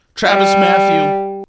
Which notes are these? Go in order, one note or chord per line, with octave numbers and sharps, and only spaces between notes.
G3